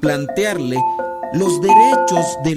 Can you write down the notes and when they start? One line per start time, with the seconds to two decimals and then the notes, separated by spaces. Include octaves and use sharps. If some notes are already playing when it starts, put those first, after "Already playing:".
0.06 C5
0.29 E5
0.52 F4
0.76 A5
0.99 C5
1.23 E5
1.46 F4
1.69 A5
1.92 C5
2.16 E5